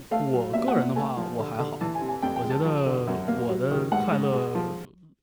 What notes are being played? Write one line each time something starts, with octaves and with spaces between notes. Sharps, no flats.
A3 F5
F#3
A#2 E5
F#5
A#2
A3 G#5
F3
D3
D3
E3 A5
G#5
C3
G#5
F2 G5
G5
G#3
A5
F3
D3
F#2
A#3
F#3
D#3
G#2 F#5
G#2
G#3
F3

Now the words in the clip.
我个人的话，我还好，我觉得我的快乐。